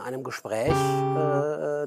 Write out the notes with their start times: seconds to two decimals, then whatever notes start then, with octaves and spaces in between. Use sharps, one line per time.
0.67 C#3 G4